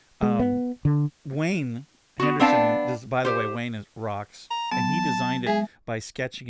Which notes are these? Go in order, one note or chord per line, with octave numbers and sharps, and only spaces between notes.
G#3
B3
D3
B3 F#4
B3 C4 D4 F5 G5 A5
G4 C5
A#5
F#3 B3 A5
G#3 G#4 E5